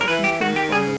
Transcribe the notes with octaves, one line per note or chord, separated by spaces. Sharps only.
A#4
E3 B4
G4
D#3 F#4
G4
C#3 G#4